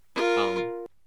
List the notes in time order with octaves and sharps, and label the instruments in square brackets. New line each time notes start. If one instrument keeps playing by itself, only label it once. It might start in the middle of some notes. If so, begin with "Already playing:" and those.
[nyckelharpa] F4 A#4